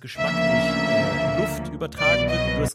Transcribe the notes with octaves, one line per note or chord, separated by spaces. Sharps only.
D2 C#3 F3 A#3 E5
C2 B2 F#3 D5
D#5